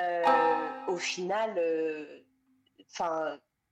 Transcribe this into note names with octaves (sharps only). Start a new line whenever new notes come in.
C4 G#5 A#5